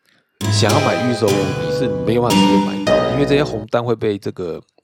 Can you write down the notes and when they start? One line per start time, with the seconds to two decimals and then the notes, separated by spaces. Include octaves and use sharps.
0.41 G#2 E4
0.69 G#4 C5 D#5 E5 G5
1.28 D2 B2 B4
2.30 G3 D4 B4 A#5
2.87 B1 D#5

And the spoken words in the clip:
想要买预售屋，你是没有办法直接买到了，因为这些红单会被这个